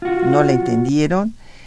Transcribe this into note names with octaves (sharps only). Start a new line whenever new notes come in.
F4 F#4